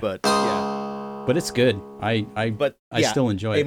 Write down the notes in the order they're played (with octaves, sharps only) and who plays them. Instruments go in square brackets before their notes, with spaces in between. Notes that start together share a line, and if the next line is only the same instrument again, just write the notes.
[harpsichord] C#2 C5 C6 D#6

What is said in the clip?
but yeah, but it's good. I I but I yeah, still enjoy a it.